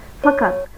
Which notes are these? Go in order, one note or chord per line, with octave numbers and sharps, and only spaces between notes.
C#5